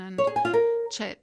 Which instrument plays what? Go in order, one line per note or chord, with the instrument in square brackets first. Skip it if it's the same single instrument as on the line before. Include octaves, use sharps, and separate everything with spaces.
[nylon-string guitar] C#5
G#4
G#5
F4
A#4